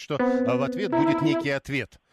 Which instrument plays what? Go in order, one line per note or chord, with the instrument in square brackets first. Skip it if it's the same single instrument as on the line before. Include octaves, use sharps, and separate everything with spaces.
[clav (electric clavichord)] B3 [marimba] C4 C5
[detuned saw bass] E4 [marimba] A#5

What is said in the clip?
что э, в ответ будет некий ответ.